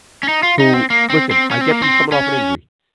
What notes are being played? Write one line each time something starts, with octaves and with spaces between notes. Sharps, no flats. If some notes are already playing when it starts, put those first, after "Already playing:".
C#4
D#4
F4
D#4
C4
A#3
C4
C4
C#4
C4
A#3
C4
C#4